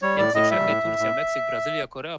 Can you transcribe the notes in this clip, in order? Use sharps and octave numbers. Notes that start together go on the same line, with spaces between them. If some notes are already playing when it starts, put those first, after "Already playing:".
G3 C#5
A2 D5
A2 D#5
G3 E5
A2
A2
A2